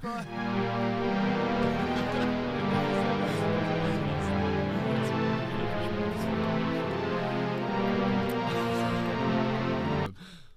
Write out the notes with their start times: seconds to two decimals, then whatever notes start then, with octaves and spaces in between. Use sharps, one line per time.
0.20 A#2 G3 A#3 G#5
0.93 E2 B2 G3 A#3 G5
1.67 E2 B2 G#3 G5
2.40 G2 D3 G3 A#3 G#5
2.76 G5
3.13 G#2 E3 G#3 G5
3.50 G5
3.86 F2 D3 G3
4.24 G#5
4.59 C3 E3 A3
4.97 A5
5.33 A2 F3 G#3
6.06 C3 E3 A3 A#5
6.42 B5
6.79 C3 F3 G#3 A5
7.53 B2 G3 A#3 A#5
8.25 A#2 F3 A#3 A#5
8.98 C3 F3 A3 A#5
9.72 F#2 D3 G3 A#5